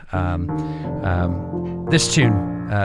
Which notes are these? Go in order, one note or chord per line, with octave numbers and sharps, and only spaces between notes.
D3
D#2
F1
F1
F3
A#2
A#1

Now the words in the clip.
Um, um, this tune, uh,